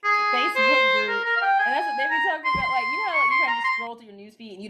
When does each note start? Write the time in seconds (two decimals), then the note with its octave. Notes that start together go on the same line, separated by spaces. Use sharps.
0.04 G#4
0.56 C5
1.08 A#4
1.25 A#4
1.37 F5
1.42 G5
1.59 G#5
2.11 A#5
2.45 C6
2.62 C6
3.13 C#6
3.31 C6
3.47 A#5
3.64 C6